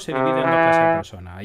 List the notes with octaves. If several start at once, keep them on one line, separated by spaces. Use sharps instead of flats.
C3
E3